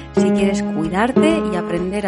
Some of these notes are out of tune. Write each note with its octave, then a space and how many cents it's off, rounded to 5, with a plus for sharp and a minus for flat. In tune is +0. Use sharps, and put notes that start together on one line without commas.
G#3 -25
G#3 +35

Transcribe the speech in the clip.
si quieres cuidarte y aprender